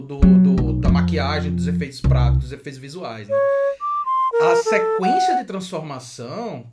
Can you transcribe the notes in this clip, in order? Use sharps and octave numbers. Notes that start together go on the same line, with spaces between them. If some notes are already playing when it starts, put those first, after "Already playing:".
F#3
B1
F2 F3
C2
C#5
D6
C6
A#4
A4
F#5